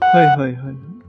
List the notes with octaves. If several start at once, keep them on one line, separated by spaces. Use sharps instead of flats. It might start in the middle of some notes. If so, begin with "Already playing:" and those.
F#5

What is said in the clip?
はいはいはい。